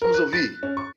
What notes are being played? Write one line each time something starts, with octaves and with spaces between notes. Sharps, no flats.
A#4
F#6
A6
C#4
C#6